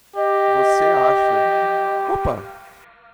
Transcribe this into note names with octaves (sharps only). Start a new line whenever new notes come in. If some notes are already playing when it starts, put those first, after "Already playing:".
G4 D#5